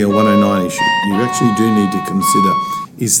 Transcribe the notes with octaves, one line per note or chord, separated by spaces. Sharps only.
C#5
A#5
F#4
C#6